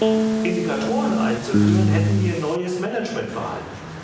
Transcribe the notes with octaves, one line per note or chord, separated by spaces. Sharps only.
A3
G#2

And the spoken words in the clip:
Indikatoren einzuführen, hätten wir ein neues Managementverhalten.